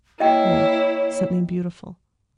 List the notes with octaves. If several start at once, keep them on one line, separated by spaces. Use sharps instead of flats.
A#3 E4 C#5 D#5 G5